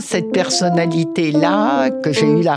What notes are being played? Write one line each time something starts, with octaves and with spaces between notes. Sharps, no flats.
A3
C4
F4
F4
E4
E4
D4
C4
A3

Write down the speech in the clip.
cette personnalité-là que j'ai eu la